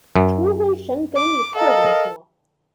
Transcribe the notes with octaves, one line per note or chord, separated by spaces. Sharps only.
F#2
D6
A4 A#4 D#5 F5